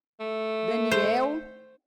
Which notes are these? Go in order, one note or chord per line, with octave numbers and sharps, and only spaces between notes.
A3
C5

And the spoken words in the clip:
Daniel